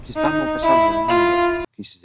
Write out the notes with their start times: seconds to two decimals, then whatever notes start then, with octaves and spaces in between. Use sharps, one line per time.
0.16 D#4
0.62 E4
1.08 F4